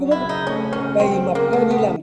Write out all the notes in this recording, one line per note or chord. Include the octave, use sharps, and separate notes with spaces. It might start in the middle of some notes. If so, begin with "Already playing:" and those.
Already playing: F#3
E4
C#3
D#4
A3 C#4
C#3 C#4
F#3 C4
C#3
A#3
A3 A#3
B3
C#3